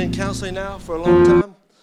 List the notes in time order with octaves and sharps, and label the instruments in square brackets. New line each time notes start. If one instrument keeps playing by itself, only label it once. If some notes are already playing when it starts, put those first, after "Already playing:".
Already playing: [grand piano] C2 A#2 F3
[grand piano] F2 E3 A#3 [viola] F3